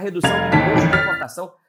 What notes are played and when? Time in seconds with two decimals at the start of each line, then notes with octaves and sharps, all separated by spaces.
0.24 F1 F5 G#6 F7
0.52 A1 D#2 G#2 A5 B6
0.74 A1 F2 D#3
0.93 F6 A6 B6